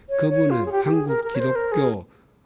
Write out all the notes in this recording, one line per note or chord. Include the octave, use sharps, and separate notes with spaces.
C#5
C#5
F4
G#4
G4
G4
G#4
A#4
A#4
C#5
C5
A#4
G#4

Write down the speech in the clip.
그분은 한국 기독교